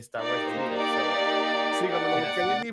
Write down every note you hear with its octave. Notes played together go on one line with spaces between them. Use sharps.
A#3 D#4 G4 D5
C5
D5
D5 F#5